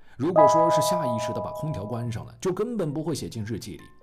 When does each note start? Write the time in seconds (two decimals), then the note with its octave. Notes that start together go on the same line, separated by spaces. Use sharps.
0.36 D#5 E5 G#5 B5